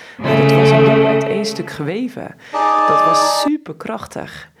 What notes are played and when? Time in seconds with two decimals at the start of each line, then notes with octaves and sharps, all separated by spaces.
0.21 C#3 A3
2.54 D#4 G#4 D5 A5